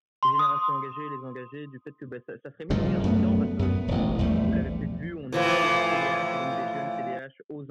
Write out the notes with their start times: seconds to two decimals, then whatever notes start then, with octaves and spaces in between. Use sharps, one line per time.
0.23 C6
0.39 D#6
2.70 F1 G2 A#2 C#3
3.03 F#2 A3 B3
3.59 F#2 B3
3.88 E1 A1
4.19 A#1 E2 G3 A3
5.32 A2 E3 F3